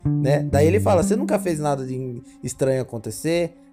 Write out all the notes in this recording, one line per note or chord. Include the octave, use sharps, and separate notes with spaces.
D3
G2
G3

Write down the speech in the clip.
né? Daí ele fala, você nunca fez nada de estranho acontecer,